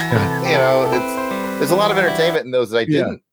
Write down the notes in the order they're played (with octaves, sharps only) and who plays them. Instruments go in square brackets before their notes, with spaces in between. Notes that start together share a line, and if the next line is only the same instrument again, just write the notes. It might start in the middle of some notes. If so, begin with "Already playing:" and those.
Already playing: [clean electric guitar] E3 [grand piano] E4 F#4
[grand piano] B4
[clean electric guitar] C3 [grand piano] A4
[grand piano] G4
[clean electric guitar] E4 [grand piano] A4
[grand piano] A4
[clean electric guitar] C4 [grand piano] B4
[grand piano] C5
[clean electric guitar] G3
[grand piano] B4
[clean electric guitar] E3 [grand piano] G4
[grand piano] E4
F#4
[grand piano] D4 [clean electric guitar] E4